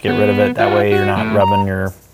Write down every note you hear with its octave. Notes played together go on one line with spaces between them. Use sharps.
B3
F4 F#4
F#4
A2
A#5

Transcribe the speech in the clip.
get rid of it. That way you're not rubbing your